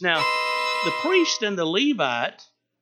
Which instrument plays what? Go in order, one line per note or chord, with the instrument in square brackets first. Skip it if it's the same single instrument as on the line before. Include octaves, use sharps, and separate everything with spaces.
[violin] B4 E6 [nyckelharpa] D#5 C6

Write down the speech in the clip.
Now, the priest and the Levite,